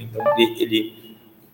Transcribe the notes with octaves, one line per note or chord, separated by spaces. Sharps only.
G#5
D5
A5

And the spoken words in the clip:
então ele, ele,